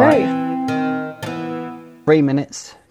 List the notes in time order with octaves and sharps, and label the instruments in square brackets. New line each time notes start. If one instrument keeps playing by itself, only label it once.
[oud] E3 [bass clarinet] C4
[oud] D#3
F3
[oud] E3 [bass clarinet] B3